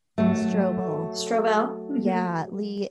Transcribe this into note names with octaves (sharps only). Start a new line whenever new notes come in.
F#3 A3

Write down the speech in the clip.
Strobel. Strobel. Mm-hmm. Yeah, Lee